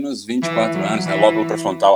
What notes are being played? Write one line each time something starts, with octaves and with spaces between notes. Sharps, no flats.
E3
F#3
E3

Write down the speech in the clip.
nos 24 anos, né? Lóbulo pré-frontal,